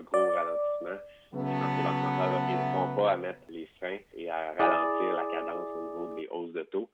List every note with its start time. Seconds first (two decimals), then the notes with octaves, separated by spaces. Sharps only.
0.14 D5
1.34 C#3 F#3 A3 B3
4.60 E4 G#4 D5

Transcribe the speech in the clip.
gros ralentissement, je pense que les banques centrales n'hésiteront pas à mettre les freins et à ralentir la cadence au niveau des hausses de taux.